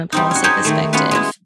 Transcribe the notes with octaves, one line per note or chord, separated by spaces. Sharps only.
G3 C4 D#4
C#4 F#4
D#4 G4 G#4 C5 C#5
D#3 A3
B3 C#4 F4 F#4 B4
G#3 E4